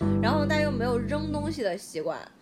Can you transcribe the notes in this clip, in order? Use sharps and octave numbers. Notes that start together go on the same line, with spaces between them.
G1 G2 E3